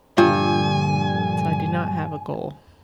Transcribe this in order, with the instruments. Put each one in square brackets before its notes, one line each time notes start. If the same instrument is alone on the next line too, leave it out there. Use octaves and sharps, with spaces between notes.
[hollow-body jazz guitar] G2 [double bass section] A#2 D3 F3 [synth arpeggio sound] F4 [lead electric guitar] G#5